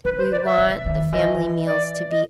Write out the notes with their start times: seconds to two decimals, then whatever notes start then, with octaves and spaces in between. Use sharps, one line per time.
0.05 C#3 B4
0.18 C5
0.32 D5
0.45 E5
0.58 C#3
0.86 D#3
1.13 E3 D#5
1.66 D5
2.11 D#5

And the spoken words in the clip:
We want the family meals to be